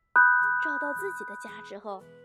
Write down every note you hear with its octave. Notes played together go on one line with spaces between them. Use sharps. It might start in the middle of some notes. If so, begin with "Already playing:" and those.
B5 D#6 F#6 G6